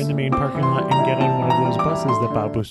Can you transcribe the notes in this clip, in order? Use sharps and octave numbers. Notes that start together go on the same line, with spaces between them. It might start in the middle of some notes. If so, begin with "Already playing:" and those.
Already playing: A#2 A3
A#2
C4 D6
E3
C6
G3
A#5
E4
C4 A5
E3
A#5
G3
D6
E4
A3 C6
D3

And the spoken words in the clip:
in the main parking lot and get on one of those buses that Bob was